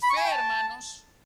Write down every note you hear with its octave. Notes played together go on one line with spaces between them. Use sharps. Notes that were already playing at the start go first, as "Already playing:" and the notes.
B5
C#6
G#5
G5
A5